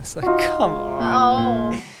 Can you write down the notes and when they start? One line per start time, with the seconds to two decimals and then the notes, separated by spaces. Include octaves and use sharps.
0.23 D#4 F4 F#4
0.64 G#3
1.00 A#2
1.38 A#2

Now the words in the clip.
It's like, come on. 哦，